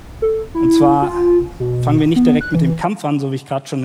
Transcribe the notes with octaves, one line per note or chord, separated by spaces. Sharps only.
A4
E4
F4
B2
B3
F#6
E3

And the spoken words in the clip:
Und zwar fangen wir nicht direkt mit dem Kampf an, so wie ich gerade schon